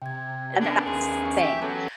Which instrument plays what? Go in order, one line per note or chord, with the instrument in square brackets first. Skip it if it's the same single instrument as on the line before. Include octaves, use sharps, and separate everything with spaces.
[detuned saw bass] C3 [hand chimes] G5 G#6
[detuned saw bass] B3 [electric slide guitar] C#4 A#4 B4 [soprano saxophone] D4
[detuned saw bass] D#2 [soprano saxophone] G#4 [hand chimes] A#5 C6 F#6
[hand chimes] G#5 C#6
[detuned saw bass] E3 [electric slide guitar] G4 [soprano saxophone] E5
[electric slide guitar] F#3 [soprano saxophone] B3 [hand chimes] C#4 A4 A5